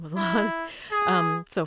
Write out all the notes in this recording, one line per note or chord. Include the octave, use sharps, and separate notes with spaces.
E4
G#4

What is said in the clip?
was lost. Um, so